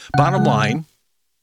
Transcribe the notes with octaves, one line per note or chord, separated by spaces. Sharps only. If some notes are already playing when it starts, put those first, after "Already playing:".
C#3 F#5
G#3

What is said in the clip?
Bottom line